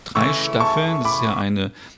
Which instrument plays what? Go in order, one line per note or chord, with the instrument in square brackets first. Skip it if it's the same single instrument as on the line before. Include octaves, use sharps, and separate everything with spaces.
[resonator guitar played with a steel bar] C#3 E3 A3 C#4 E4 [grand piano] C#6 E6
[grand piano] A5 C#6
B5 D6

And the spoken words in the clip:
Drei Staffeln. Das ist ja eine,